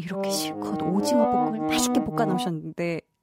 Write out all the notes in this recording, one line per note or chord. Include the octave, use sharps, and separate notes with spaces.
G3
D#3
G#2
D#3
G#2
D4
B3
D#3
D#3
B3
D#3
D#3
B3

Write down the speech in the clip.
이렇게 실컷 오징어 볶음을 맛있게 볶아 놓으셨는데